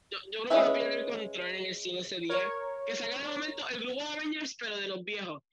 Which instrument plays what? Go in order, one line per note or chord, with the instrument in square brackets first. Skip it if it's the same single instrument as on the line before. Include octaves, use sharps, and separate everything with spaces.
[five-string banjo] G#3 C#4 G#4 B4 E5
[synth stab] A#4 C#5